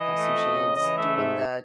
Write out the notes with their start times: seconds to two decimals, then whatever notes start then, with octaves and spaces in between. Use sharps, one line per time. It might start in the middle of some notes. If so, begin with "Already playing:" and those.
Already playing: E3 D#5
0.14 A3
0.34 F2
0.55 C#3
0.76 E3 D#5
0.96 A3 E5
1.17 G#2 E5